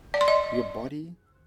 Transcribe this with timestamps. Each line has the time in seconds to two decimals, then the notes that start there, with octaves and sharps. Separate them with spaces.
0.14 D5
0.21 C6
0.28 D#5